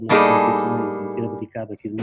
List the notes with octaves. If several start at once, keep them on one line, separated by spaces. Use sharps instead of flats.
A2 G3 A#3 D#4 G#4 A4